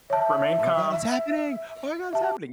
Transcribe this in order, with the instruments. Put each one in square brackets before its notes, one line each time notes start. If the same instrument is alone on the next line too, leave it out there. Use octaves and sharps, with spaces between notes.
[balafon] C#5 A5 [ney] E5
[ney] G4 [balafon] E5 A5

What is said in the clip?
remain Oh my God, calm." it's happening! Oh my god, it's happening!